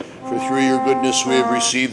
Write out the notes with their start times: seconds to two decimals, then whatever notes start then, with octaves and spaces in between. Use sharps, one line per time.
0.23 C4
1.26 A#3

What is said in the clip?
for through your goodness we have received